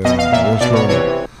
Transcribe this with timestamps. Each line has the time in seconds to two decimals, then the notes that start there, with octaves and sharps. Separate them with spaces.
0.05 B2 D#5
0.19 F5
0.32 A#2 E5
0.61 B2 D5
0.75 C#5
0.89 C3 E3 C#5